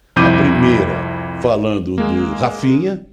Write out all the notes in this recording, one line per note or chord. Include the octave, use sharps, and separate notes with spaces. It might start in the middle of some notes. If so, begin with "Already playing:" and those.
C2 F2 E4 D6 G6 D#7
G#3 A#3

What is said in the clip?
A primeira falando do Rafinha,